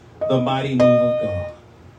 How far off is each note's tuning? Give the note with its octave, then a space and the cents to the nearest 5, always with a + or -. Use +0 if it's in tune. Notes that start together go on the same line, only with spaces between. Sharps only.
D#5 +5
D#5 -30